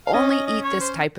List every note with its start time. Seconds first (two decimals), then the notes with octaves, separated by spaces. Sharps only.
0.07 F5
0.13 C#4 D#5
0.30 D#5
0.47 D#5
0.64 C#5
0.80 C5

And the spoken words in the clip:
only eat this type